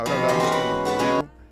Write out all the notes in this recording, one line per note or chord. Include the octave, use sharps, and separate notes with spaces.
B2 D#3 F3
E2 G4 D#5 E5 C6
C4 C#4 F#4 A#4
B4 F#5 B5
B3 F#4 B4 A5
C#3 F#3 G#3 C#4 G#4